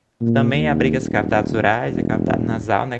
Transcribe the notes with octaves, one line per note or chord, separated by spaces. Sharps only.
A#2
D#2
D#1
E1